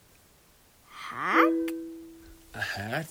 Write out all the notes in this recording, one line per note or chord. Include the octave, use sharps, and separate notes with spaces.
E4 B4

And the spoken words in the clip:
hat? A hat?